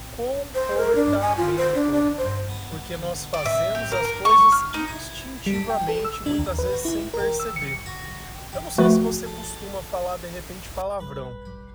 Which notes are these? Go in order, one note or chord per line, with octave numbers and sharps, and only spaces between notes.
C5
A#4
D4
G#5
F4
C5
D4
D4
C5
D5
E5
G4
A#4
A#4
C#6
F6
D#4
G3
G5
A4
E6
D4
D#2
B4
E4
A#4
E6
C#7
F3 A3 F#4 B4